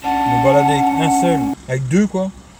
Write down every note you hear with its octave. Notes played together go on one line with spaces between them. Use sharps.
C#4 D4 F#5 A5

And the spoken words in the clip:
Me balader avec un seul, avec deux quoi.